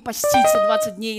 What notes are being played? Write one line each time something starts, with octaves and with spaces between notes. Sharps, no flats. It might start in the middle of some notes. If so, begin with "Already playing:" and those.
D5
G5
D#5
D#5